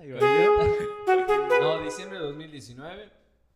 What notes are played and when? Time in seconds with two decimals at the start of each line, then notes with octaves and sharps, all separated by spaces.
0.20 G#4
1.07 F#4
1.28 G#4
1.50 B4